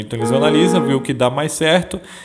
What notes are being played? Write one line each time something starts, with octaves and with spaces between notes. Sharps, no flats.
A#3 G#4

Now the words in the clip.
Então eles analisam, vê o que dá mais certo